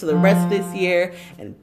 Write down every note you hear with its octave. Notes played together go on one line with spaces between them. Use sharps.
F3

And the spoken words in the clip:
for the rest of this year and